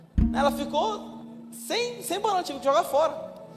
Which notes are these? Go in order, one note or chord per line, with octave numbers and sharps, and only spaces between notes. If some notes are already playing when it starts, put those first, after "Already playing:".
A#3 D#4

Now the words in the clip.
Ela ficou sem, sem banana, tive que jogar fora.